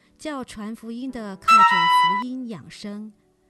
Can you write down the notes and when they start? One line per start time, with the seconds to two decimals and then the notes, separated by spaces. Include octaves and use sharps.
1.48 E6
1.59 A#5
1.70 B5